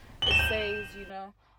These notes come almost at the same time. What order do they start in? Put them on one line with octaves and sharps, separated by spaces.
F#7 G7 E7 D#7 G6